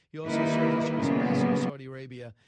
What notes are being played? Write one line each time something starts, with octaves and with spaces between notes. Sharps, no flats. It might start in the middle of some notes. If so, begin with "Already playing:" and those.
D#3 G3 A#3 D#4 E4 B4
A#2 C#3 F#3 A#3 B3